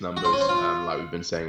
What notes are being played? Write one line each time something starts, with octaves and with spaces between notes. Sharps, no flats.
F#4
C5
C#4
C5
F4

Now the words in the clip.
numbers. Um, like we've been saying